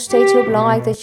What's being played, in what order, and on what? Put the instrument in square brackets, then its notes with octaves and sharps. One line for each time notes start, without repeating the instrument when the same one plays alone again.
[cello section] G4
B2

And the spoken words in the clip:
steeds heel belangrijk dat